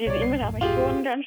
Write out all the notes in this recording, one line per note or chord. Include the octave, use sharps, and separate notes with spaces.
C2 B2 G3 C#5 D5
C7
A#1 F#2 A2
F4 G4 G#4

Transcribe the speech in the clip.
diese E-Mail hat mich schon ganz